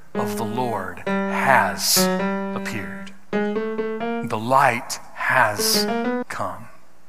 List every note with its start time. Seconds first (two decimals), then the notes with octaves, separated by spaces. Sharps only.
0.15 G#3
1.07 G3
1.96 F#3
2.19 G3
3.33 G#3
3.55 A3
3.78 A3
4.00 A#3
5.59 A3
5.74 G#3
5.88 A#3
6.04 B3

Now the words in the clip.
of the Lord has appeared. The light has come.